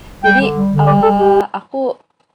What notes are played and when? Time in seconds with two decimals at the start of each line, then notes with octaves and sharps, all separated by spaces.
0.23 G3 G5
0.40 D3
0.54 G3
0.71 D3
0.87 G3 D5
1.03 G3 A4
1.18 G4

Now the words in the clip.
Jadi uh, aku